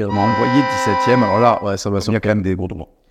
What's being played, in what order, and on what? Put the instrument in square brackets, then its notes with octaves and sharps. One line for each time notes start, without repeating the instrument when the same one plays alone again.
[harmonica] C4 B5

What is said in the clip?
hein. Ils m'ont envoyé 17e. Alors là, Ouais, ça m'a il y a quand même des gros droits.